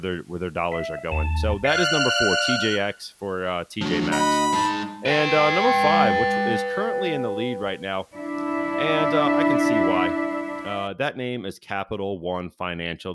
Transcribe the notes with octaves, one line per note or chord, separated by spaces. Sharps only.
E5
D#2 A5
D5 F5 F6 F#6
D2 F3 F#3
D#5 F#5 B5
G#3 D#4 A5
B4 G5
D4 E4 E5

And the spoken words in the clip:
their where their dollars are going. So that is number four, TJX for uh, TJ Maxx, and number five, which is currently in the lead right now, and I can see why. Uh, that name is Capital One Financial.